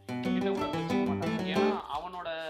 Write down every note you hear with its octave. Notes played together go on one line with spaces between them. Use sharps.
B2
F#3 B3
G3
D4 A4 E5
E3
G3 B3
G2
E3 A3
F#3
A3 D4 G4 C5